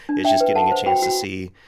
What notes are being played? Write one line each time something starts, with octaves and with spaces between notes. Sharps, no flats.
D4
D4 E5 G5
B4
A4 F#5 A5
C5
F#4 G5 B5
F#4